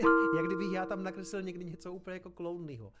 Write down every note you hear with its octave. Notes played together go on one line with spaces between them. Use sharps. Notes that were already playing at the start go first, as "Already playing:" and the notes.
E4 A#4 C6 D6 F6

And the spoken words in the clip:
Jak kdybych já tam nakreslil někdy něco úplně jako klounného.